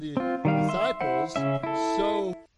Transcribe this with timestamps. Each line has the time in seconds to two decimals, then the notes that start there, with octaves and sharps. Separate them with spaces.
0.17 C4 F4
0.45 D#3 G3 F5
0.69 E5 C6
1.01 E4 C5 F#5
1.36 C#3 C#4 E5
1.63 E4 A4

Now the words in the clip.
the disciples so,